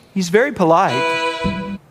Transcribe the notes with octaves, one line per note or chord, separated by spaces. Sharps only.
E4 B4
G3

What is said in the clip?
He's very polite,